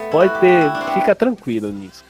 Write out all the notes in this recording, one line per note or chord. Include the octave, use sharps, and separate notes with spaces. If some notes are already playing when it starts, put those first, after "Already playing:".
Already playing: A3 B3
E4
F#4
G4
F#4
E4
D4
C4
B3